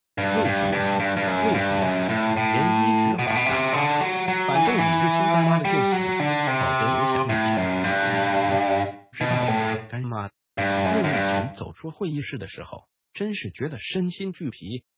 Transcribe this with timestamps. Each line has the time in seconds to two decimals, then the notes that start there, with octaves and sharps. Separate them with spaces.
0.18 G2
0.45 G2
0.73 G2
1.00 G2
1.17 G2
1.27 F#2
1.54 G2
1.82 F#2
2.09 A2
2.37 A2
3.19 B2
3.27 A2
3.35 B2
3.46 C3
3.73 D3
4.01 F#3
4.28 F#3
4.55 E3
4.67 F#3
4.78 E3
5.65 G3
5.92 F#3
6.20 D3
6.47 C3
7.29 A2
7.57 F#2
7.84 G2
9.21 B2
9.48 A2
10.58 G2
10.85 F#2
11.04 F#2
11.13 G2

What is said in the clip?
为什么？为什么？连一只好大哈哈，反正你就听干妈的就行了，否则影响你前途。知道了，干妈。陆亦辰走出会议室的时候，真是觉得身心俱疲。